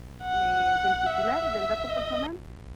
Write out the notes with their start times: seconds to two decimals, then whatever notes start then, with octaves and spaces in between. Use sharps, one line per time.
0.23 F#5
1.06 E5
1.89 D#5